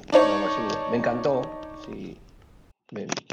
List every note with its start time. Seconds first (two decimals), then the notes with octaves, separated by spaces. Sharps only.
0.12 D4 D#4 C#5